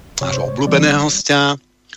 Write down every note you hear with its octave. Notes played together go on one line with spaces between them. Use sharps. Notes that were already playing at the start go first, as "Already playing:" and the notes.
C3 C#5
C5
C#5
E3 G3 C4 D5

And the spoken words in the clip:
nášho obľúbeného hostia,